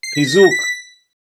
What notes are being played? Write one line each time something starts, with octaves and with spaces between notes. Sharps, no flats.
C7
B6
A#6
A#6
B6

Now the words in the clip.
חיזוק.